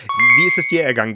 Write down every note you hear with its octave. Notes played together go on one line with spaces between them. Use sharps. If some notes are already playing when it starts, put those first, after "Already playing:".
C#6
C7
C#7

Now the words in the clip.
Wie ist es dir ergangen?